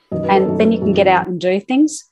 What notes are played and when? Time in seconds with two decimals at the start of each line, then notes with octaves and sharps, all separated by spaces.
0.12 F#2 D#3 D#5
0.23 B4
0.35 A4
0.47 F#2 D#3
0.82 F#2 E3